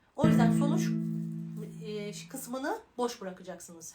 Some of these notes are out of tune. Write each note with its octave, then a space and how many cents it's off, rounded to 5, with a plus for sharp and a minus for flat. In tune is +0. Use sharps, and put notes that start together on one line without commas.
E3 +0 A3 +0